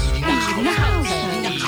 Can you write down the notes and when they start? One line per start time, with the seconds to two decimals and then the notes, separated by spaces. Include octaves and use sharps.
0.22 E4
0.62 G#4
1.03 F#4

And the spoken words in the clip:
Irina Hauser.